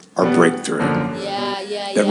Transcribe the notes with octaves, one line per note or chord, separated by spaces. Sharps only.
B2 G3 B3
G#1 F#2 D3 F3 A#3
B2 G3